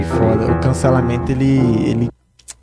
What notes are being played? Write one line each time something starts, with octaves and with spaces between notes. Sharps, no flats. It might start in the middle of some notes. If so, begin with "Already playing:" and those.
Already playing: E2
C3 F3
E2
C3 F3
D2
D3 F3